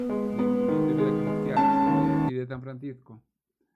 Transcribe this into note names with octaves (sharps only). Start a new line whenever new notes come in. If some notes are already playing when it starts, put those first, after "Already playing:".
Already playing: B3
G#3
B3
D#3
G#3
G#3
C#4 A5
D#2